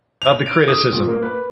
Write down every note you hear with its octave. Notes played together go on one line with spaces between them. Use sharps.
F7
D7
D#6
A#2
A#3
B4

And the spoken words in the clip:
of the criticism.